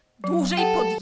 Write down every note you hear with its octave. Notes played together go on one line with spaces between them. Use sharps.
F#3
G4 A4 F#5 G5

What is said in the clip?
Dłużej pod